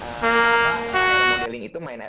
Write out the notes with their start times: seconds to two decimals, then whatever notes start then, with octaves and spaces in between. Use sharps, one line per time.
0.23 A#3
0.95 F#4